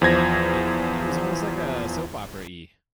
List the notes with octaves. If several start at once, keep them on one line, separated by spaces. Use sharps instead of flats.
E2 F3 C5 G#6 A#6